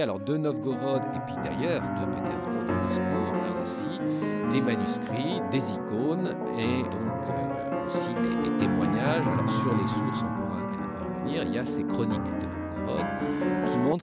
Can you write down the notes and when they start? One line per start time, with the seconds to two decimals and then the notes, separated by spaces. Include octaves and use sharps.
0.05 C#4
0.27 C#4
0.49 D#3
0.71 B3
0.93 C#3
1.15 C#3
1.37 C2
1.59 B2
1.81 G2
2.02 F#3
2.24 F3
2.47 A#3
2.68 F#2
2.91 F#3
3.12 A3
3.34 F3
3.56 C4
3.78 G#2
4.00 D#3
4.22 G#3
4.43 A#2
4.65 B3
4.87 B3
5.09 C#3
5.31 A3
5.53 F#3
5.75 B3
5.97 D#3
6.19 F#3
6.41 A3
6.63 F#2
6.84 F3
7.06 C#3
7.28 C#3
7.50 C#4
7.72 F3
7.94 F3
8.16 A#3
8.38 D3
8.60 D2
8.81 E3
9.04 C3
9.26 A2
9.48 A2
9.69 D#2
9.91 D#2
10.13 A#2
10.35 G3
10.57 G3
10.79 E2
11.01 F#3
11.23 D3
11.45 A#3
11.66 D3
11.88 G3
12.10 F2
12.32 D#4
12.54 D#4
12.76 G3
12.98 C#2
13.20 D3
13.41 F#3
13.63 A3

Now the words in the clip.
alors de Novgorod et puis d'ailleurs de Pétersbourg, de Moscou, on a aussi des manuscrits, des icônes et donc euh, aussi des, témoignages. Alors sur les sources, on pourra y revenir, il y a ces chroniques de Novgorod qui montrent